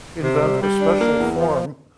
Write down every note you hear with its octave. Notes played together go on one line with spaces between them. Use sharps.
C3
G3
G3
D4
A#3
E2
F3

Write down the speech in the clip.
invent a special form